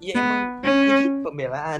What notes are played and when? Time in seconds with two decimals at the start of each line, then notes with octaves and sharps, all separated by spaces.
0.14 B3
0.64 C#4